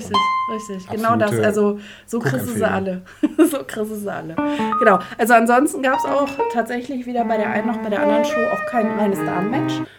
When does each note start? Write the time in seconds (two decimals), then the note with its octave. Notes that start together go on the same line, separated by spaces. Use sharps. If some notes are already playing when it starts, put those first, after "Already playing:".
0.14 C6
4.38 D4
4.59 A3
4.72 D#6
5.94 A#5
6.06 C#4
6.27 E7
6.39 A#4
7.18 G#3 A3
7.95 D4
8.32 D#5
8.82 A3
9.16 D#3 G#4
9.50 C3 D#4